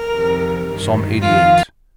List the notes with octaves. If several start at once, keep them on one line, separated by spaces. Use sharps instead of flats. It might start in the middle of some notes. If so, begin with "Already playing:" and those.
Already playing: A#4
F2 C3 D#3
G2 D#3
F2 D#3 F4